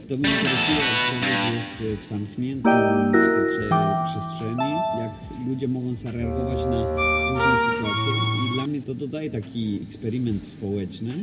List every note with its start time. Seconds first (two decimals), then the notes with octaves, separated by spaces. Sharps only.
0.24 G3 A3
0.45 E2 A4
0.80 F#4 B4
1.22 G2
2.64 A#3 E4 G4 D5 D#5 G5
3.13 E4 F#4 A#4 A#6
3.71 E3 G5 D6
4.58 E5 A5
6.12 D#2
6.98 D6
7.37 A#4
7.86 A2 C#6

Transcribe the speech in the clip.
To mnie interesuje, jak człowiek jest w zamkniętym otoczeniu przestrzeni, jak ludzie mogą zareagować na różne sytuacje i dla mnie to dodaje taki eksperyment społeczny,